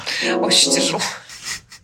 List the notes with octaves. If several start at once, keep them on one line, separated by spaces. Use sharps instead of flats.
F#3 A3 B3 E4 F4
E3 F3 C4 C#4 G#4